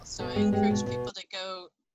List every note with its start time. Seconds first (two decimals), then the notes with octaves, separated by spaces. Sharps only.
0.19 B2 A4
0.36 G#3 G#4
0.53 G#3 G4
0.70 B2
0.86 B2